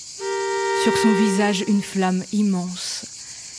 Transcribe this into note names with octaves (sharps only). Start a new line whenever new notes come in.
G4 A#4